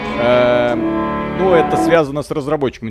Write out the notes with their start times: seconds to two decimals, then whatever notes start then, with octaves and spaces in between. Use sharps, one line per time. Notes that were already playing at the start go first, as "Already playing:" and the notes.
Already playing: D2 C#3 G#3 B3
0.11 D4
0.31 C#4
0.51 D4
0.71 D2 D3 F#3 E4
1.51 F#4
1.68 F#4
1.77 E4